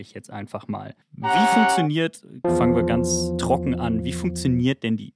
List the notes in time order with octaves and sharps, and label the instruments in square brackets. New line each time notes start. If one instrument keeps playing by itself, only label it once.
[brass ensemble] C#4 G4 F#5 [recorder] A#5
[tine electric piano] E2 F3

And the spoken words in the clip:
ich jetzt einfach mal. Wie funktioniert, fangen wir ganz trocken an, wie funktioniert denn die